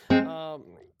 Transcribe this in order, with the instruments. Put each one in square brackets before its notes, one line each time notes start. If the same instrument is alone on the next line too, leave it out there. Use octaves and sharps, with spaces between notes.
[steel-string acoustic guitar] G#3 C4